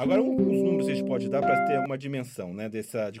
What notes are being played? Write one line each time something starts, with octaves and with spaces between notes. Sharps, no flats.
C4
G3
F5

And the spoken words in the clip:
Agora, alguns números que a gente pode dar para ter uma dimensão né, dessa, de